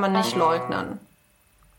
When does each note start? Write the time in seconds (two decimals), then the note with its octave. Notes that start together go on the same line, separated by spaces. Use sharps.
0.15 A3
0.24 A#2
0.32 B2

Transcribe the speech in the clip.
man nicht leugnen.